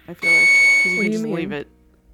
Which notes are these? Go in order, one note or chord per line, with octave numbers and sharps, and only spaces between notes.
C#7